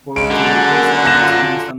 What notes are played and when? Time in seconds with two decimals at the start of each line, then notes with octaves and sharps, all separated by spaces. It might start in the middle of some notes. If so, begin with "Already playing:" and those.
0.16 C#3 G#3 D7
0.30 F#2 D3
0.71 A#3
1.05 F#6 A#6 E7
1.22 F4